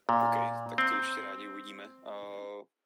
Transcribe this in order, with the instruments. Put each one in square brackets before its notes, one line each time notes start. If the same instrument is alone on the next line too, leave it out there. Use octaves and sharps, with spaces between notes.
[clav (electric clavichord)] A#2
C4